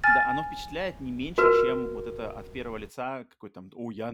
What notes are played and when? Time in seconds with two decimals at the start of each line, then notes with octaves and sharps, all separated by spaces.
0.04 G#5 F6 A6
1.38 F#4 A#4 B4